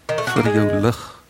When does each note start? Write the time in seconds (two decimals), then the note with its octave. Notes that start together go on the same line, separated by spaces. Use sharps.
0.09 D#3
0.18 A3
0.27 F#4
0.36 A#3
0.45 G#3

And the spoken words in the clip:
vir jou lig